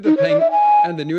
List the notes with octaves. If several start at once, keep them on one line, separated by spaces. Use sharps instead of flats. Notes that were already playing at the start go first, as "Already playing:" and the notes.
D#4
C#5
D5
E5
G#5